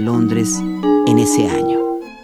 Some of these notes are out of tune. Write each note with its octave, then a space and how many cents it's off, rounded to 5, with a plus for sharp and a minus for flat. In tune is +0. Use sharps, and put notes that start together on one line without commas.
F#3 +0 D#4 +25
D4 +10 G#4 +10 G#5 +0
E4 +45 A#4 +5 G5 -15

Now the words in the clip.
Londres en ese año.